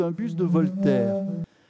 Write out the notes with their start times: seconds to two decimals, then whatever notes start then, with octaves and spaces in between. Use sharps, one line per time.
0.13 E3
0.44 F3
0.59 F#3
0.71 F#3
0.75 G3
1.26 E3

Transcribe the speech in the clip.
un buste de Voltaire.